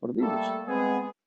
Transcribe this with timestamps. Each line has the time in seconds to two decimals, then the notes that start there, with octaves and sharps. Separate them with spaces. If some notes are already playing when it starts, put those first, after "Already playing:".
0.20 G3 A3 A#3 A4
0.67 G#3 B3 C4 G#4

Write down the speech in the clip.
partidos.